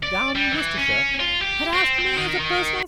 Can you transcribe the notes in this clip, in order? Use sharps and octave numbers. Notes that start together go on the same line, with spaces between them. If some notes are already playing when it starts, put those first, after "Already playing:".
D5
G3
E3
C#4
F4
G4
C4
C4
D#3
D#3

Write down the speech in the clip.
down in Worcestershire, had asked me as a personal